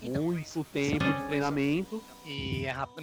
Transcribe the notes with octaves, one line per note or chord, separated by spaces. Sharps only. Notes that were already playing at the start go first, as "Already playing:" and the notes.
G3 C#4 D4 G#4 A4 C5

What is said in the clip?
Então, muito mas- tempo de treinamento. E é rápido.